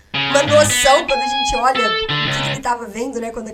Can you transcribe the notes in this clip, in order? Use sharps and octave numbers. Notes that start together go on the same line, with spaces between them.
C#3
G#2
B3
G#5
A4
D3
C#2